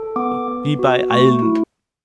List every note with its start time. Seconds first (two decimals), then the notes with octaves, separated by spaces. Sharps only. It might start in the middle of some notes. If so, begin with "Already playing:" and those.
Already playing: A4
0.16 B3 D6
0.48 B3
0.79 F#4
1.10 A3 C#6
1.42 E4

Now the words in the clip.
So, wie bei allen